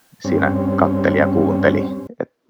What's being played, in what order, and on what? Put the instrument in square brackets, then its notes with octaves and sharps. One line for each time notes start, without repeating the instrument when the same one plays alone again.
[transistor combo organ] G2 C4 C#4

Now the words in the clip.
siinä katteli ja kuunteli. Et